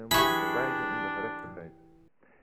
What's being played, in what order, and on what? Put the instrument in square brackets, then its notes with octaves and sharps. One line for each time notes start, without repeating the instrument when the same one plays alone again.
[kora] E3 G4 [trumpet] D4 [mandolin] G#4 C#6 [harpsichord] B5